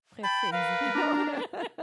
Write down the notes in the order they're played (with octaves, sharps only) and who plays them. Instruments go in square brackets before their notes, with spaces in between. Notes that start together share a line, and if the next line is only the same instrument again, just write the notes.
[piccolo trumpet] G5 [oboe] A5 [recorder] B5
[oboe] A#4 [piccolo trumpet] B4 [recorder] F5
[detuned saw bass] D4 [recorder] A#5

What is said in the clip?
Precis.